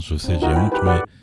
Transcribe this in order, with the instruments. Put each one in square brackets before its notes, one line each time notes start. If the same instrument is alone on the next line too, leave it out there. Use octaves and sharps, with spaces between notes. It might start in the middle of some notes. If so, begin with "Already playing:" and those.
[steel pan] C4 D4
D#4 F4 F#4 A#4 D#5 A#5
E4 G5 G#5 B5
G4 A#4 B4
F#4 A4 B4 D5 F#5